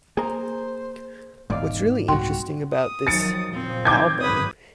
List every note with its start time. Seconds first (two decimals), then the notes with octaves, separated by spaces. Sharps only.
0.17 A#3 G#4 C5 A#5
1.50 E1 G#2 D5 F5
2.08 C2 A#2 F#4 G5 C6
2.73 D#6
3.07 D#3 F3 F#3 A6 C#7
3.53 F#1 A#2 F3 C4
3.85 D6 G6 G#6
4.20 G#1 F#2 B4 D#6